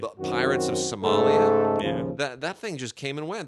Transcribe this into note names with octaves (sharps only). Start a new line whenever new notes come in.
F#2 D#3 C4 F#4
G#2 C#3 G#3 A3 A4
D#2 C#3 F3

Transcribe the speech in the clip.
B- Pirates of Somalia. yeah. That that thing just came and went.